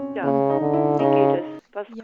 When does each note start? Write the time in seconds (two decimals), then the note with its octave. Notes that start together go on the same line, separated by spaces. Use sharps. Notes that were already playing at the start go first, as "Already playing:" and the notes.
Already playing: C4 C#4
0.24 C#3
0.50 D#4
0.61 D3
0.73 E4
0.99 C#3 D#4